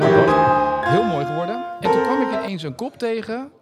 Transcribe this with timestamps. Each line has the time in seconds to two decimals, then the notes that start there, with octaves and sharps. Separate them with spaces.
0.01 D#3 E3 F#3 E4 G4
0.27 D2 C5 G#5 D#6
0.83 F4 G#6
1.85 C4 A4 A#4
2.33 E5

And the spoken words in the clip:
Mooi blad. Heel mooi geworden. En toen kwam ik ineens een kop tegen.